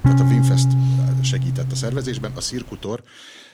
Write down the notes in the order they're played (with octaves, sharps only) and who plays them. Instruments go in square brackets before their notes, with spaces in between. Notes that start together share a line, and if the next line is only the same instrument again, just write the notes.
[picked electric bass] C3 C#4